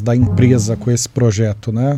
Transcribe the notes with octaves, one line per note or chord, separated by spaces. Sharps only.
G2 F3 G#3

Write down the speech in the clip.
da empresa com esse projeto, né?